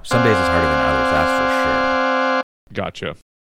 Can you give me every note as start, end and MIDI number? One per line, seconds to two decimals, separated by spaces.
0.11 2.41 60
0.11 2.41 72
0.11 2.41 74
0.11 2.41 77
0.11 2.41 78
0.11 2.41 80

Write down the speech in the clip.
Some days it's harder than others, that's for sure. Gotcha.